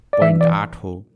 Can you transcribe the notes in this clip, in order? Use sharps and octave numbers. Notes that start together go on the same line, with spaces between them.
D5
E3 E5
D5